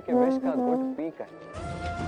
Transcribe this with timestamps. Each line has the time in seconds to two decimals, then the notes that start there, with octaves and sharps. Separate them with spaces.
0.09 B3
0.26 C4
0.42 C4
0.54 C4
0.59 B3
0.76 C4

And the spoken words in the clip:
के विष का घुट पीकर